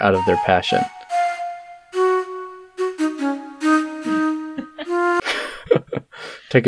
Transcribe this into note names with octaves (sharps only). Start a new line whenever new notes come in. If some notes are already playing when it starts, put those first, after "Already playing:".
A#5
G#5
F#5
F5
F#4
F#4
D#4
C#4
D#4
D#4
F4